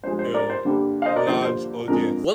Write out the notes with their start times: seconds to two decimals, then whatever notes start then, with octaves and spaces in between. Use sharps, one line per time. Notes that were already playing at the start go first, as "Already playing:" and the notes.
0.03 G2 F3 G#3 C5
0.19 C5
0.34 A#4 D5
0.50 C5
0.65 G2 D3 G3 A#3
1.02 F5
1.06 C5 D#5
1.16 A#4 D5
1.26 G2 D3 F3 A#3 C5
1.42 C5
1.88 F2 D3 F3 G#3 A#4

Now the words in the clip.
um large audience. What